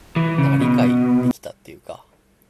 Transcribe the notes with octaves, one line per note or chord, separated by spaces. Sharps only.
E3
C#3
B2